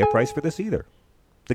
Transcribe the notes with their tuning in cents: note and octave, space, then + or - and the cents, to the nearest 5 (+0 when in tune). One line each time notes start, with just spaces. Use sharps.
A4 -40 G#5 -10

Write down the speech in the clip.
a price for this either. The